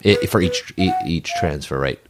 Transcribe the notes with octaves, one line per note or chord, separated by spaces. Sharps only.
B4
B4
F5
F#5
F5